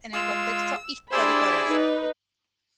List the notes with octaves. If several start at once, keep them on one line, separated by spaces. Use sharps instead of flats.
G#3 F4 E6
D4 E4 G4 G#4 C5 D5 B5 E6
D#4 B4